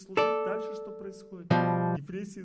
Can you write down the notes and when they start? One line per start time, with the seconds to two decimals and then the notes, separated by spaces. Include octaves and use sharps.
0.17 A4 D5
1.51 B2 F3 G3